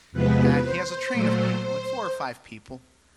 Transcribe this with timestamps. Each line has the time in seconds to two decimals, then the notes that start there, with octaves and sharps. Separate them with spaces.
0.12 E2 C3 F3 G#3 B3 B4
0.63 C5
1.13 A#2 F#3 A3 C5
1.62 C5